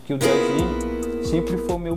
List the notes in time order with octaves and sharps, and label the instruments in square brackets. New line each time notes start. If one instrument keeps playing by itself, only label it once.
[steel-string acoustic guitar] A#3 B3 E4 F4 G#4 A#4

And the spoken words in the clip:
que o desenho sempre foi o meu